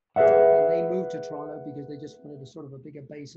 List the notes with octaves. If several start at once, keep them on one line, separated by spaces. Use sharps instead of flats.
G#4 B4 D5 E5 F#5